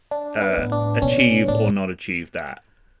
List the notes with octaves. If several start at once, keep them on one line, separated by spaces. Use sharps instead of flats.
D4
B3
A2
D4
B2 C#4
A2 D4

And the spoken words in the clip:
uh, achieve or not achieve that?